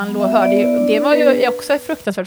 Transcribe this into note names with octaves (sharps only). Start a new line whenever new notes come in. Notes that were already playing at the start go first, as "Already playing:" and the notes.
Already playing: F#3
B3
E5
F#4
E5
B3 D5
E4
D4
D4
B3 B4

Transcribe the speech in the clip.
han låg, hörde ju, det var ju också fruktansvärt